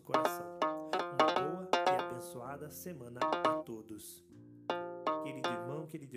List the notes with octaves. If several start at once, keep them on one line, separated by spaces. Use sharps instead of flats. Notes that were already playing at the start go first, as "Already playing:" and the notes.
D#3
F3
D#3
F#3
F3
D#3
F3
F#3
F3
F#3
F3
D#3
F3
D#3
F3
D#3
F3